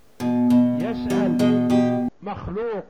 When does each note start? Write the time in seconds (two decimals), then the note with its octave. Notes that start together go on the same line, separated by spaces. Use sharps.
0.20 B2
0.50 B2
0.80 B2
1.10 B2 G3
1.39 B2 G#3
1.70 B2 G4